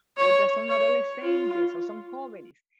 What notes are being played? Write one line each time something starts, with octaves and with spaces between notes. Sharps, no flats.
C#5
C#5
F4